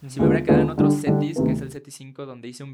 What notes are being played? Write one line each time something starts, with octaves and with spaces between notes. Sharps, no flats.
D#2 D3 G#3 B3 F4
D#2 D3 G#3 B3 F4
D3 G3 D4
D3 G3 D4
D2 C3 D#3 B3